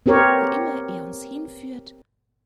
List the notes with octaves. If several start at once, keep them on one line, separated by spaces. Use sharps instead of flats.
B3 C4 G4 A#4 C#5